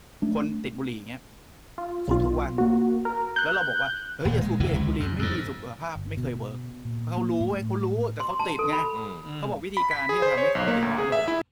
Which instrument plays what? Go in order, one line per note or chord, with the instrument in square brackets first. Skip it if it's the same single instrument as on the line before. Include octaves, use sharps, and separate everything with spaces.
[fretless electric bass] A3 D4
[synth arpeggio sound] F4
B1 F4
A#3 F#4
A#4
F#6 G6
[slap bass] D#1 A#2
G#3
F#1 D2 C3 E3
C#2
F#2
F2 G#2
[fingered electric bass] G1
B2
A#2
A#3
A2
[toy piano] C6
A5
A4
B5
[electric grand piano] B5
B6
G#4
C5
C#5
B1
A#3
D2
G#4
E5
E4